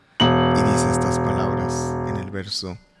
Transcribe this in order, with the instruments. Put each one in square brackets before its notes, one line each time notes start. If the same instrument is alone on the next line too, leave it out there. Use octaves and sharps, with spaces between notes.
[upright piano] E1 F#7